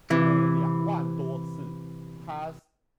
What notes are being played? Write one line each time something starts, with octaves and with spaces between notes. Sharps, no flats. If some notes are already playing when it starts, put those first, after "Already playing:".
C3 E3